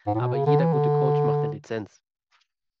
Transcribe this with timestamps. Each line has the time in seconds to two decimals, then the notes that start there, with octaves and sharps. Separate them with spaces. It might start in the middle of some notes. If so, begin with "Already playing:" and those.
0.07 G#2
0.14 A2
0.20 B2
0.33 C#3
0.46 D3
0.59 E3
0.73 D3